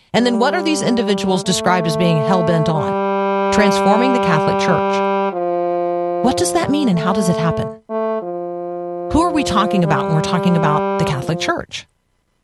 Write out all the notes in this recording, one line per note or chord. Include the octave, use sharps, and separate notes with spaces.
G3
A3
G3
F3
G3
A3
A3
F3
G3
F3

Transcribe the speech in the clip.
And then what are these individuals described as being hell bent on? Transforming the Catholic Church. What does that mean and how does it happen? Who are we talking about when we're talking about the Catholic Church?